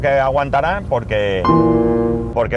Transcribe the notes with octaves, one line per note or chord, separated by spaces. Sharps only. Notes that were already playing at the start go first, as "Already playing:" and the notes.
A#2 E3 C6